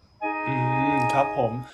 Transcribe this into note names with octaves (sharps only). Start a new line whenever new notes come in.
D#4 G#4 D#5 G#5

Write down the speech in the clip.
อืมครับผม